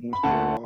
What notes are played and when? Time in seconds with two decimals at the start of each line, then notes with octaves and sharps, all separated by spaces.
0.13 B5
0.23 D2 D3 A3 F#5 A5